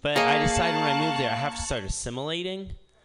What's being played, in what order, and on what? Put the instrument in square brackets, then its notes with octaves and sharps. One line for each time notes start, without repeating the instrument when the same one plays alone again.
[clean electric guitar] A#3 [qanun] G#4 C#5 D#5 [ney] F5 [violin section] A5 C#6 F#6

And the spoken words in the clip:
but I decided when I moved there I have to start assimilating.